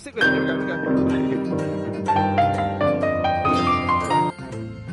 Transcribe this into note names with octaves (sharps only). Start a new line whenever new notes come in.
F2 C3 D#3 G3 C4 G6
F2 C3 D#3 G3 C4
G2 D#3 G3
A5
G2 D#3 G3 G5
F5
F5
G1 F2 D3 F3 D5
D#5
G5
G1 F2 D3 F3 D#6
D6
C6
D3 F3 A#5